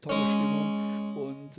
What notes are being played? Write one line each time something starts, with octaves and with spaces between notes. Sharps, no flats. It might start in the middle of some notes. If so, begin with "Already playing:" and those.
G#3 C#4